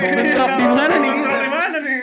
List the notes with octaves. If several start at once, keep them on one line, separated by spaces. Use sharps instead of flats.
F#3
A3 B3 D4
A3 A#3 G4
A#4 C#5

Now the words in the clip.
bentrok di mana nih Bentrok di mana nih?